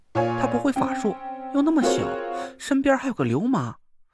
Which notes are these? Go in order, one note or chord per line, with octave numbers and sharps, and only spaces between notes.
A#2 F4 C#5 G#5
C4 C#4 G5
C4 F4 F#4 G#4 A#4 C#5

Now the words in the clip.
他不会法术，又那么小，身边还有个刘妈，